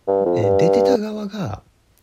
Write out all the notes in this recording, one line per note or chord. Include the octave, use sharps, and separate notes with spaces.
G2
F2
G2